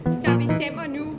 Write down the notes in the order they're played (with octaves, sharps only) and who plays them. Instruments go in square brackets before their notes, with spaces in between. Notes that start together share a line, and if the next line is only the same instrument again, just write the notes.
[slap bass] E3 [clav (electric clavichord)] B3
[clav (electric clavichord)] A#2 [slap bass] F3
[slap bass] E3 [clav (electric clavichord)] D#4